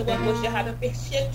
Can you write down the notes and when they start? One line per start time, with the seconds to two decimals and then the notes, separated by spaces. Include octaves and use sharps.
0.08 G3
0.13 A#3
0.18 F4
0.23 A#3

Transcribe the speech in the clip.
alguma coisa de errada, para o